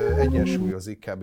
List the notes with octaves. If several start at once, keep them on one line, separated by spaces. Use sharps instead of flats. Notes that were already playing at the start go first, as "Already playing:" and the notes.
Already playing: G#4
D#2
C4
F#3